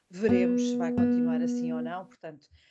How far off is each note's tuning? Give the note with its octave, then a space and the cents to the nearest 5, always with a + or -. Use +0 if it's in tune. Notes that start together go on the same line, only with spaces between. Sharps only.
B3 -20
B3 -25